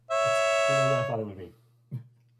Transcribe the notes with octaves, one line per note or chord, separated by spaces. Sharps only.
C#5 E5